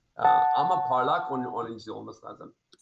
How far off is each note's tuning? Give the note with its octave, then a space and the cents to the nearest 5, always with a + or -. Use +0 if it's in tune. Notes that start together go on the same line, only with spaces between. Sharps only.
F#5 +0 A5 +0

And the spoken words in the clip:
Ama parlak oyuncu olması lazım.